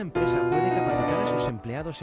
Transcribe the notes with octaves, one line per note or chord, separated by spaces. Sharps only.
B2 F4
F4
B2 F#4
D#4
B2 D4
D4
B3
B2 D4